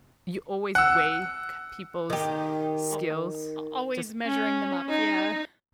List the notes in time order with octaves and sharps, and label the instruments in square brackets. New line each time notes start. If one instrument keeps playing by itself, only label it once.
[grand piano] F#5 E6
[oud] D#3 G4
[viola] C#4
D#4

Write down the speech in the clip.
you always weigh people's skills. Always Just- measuring them up, yeah.